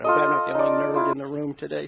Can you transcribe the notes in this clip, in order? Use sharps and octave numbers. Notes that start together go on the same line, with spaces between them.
F4 A4 D#5
D#4 D5
E4 F4 D6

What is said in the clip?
I'm glad I'm not the only nerd in the room today.